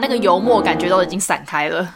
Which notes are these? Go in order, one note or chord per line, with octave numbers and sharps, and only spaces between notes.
A#3 C4
D#2 D#3 E3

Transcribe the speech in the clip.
那个油墨感觉都已经散开了。